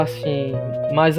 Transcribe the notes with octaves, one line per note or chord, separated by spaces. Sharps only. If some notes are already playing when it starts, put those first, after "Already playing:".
Already playing: A#2 B4
C#5
B2 D#5
D#5